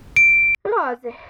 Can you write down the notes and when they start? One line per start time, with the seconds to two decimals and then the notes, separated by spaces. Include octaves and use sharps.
0.16 D7